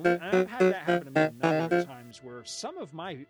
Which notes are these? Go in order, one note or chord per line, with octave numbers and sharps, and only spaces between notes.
F3
F#3
F#3
F3
D#3
E3
D#3
E3
F3